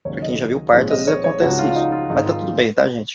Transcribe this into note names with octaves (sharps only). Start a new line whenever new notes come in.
D#2 C#3 F#3 C#5
D#5
A#1 A#2 G#3 C4 C#5
D#5
C#5
C#5
C#2 C#3 F3 F#4
F4
F4
D#4
F4
G#1 G#2 D#3 D#4
F4